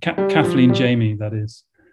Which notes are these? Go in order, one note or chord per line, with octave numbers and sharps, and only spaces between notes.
G3
F3
G3